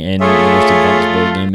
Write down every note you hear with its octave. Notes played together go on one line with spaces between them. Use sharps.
A3 F4 G#4 C#5 E5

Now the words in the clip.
in the most advanced board game